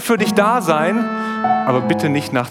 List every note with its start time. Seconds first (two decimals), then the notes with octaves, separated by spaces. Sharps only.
0.18 F#3 G#3 A#3
0.65 A3 A4
1.44 F#5
1.76 G#2 E4 G#5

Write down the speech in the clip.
für dich da sein, aber bitte nicht nach